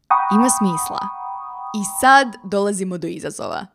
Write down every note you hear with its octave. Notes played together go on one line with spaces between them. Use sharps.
F#5 G5 A#5 B5 C#6 D#6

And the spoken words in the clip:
Ima smisla. I sad dolazimo do izazova.